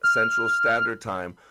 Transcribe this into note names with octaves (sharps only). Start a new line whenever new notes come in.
F6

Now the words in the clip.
Central Standard Time.